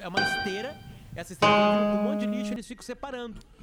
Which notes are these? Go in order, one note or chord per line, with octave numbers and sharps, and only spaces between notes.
G5
G#3